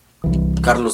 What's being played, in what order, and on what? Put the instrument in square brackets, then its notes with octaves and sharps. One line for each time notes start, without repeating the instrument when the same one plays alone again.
[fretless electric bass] C2 E3